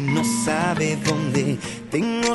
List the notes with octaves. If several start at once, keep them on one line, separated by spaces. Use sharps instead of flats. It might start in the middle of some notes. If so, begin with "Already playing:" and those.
G#3 A#3 B5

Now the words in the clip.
no sabe dónde. Tengo